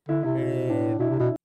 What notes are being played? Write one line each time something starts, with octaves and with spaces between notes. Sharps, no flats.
D3 E4
C3 E4
B2
A2 D4
B2 E4
C3
B2